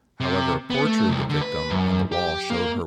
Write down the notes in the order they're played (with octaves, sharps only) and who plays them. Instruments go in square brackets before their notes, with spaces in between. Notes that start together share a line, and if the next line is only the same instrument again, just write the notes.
[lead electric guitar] C3
B3
A3
C2
D3
B4
F#2
G4
A#3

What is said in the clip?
However, a portrait of the victim on the wall showed her